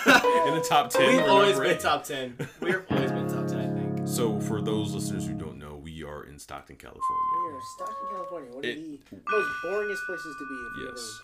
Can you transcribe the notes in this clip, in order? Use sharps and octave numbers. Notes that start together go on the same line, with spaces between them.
B4
C5
D#5
G#2 C#3 F3 G#3
C6
C#5
D6 F#6 D#7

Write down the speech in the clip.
in the top 10 We've we're always been eight. top ten. We've always been top ten, I think. So for those listeners who don't know, we are in Stockton, California. We are Stockton, California. One of It- the most boringest places to be if Yes.